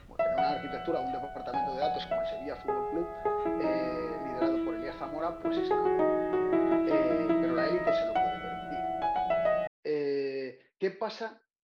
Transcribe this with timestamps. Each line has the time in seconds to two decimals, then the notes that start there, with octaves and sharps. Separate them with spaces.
0.19 E5
0.38 F#5
1.54 G#5
1.82 F#5
2.11 E5
2.68 G#4
3.25 G#4
3.45 E4
3.64 D#4
4.41 E4
5.45 E4
5.57 F#4
5.71 G#4
5.85 F#4
5.99 D#4
6.33 F#4
6.53 E4
6.71 E4
6.91 D#4
7.10 E4
7.29 E4
7.58 D#5
7.87 E5
8.15 F#5
9.02 G#5
9.16 F#5
9.30 E5
9.45 D#5